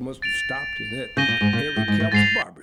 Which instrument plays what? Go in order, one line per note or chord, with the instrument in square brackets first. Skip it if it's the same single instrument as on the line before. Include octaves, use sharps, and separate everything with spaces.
[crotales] A6 D7 F7
[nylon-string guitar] C#3 [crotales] G6 A#6 D#7 G7
[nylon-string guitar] A#2
G#2
A#2
A2
G#2
A2
[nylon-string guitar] G#2 [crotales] A6 C7 F7